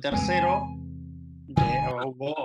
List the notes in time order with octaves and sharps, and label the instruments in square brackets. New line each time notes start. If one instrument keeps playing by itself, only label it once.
[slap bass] E2 C3 G#3 B3 [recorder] G#5
[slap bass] E1 D2 D3 [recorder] G#5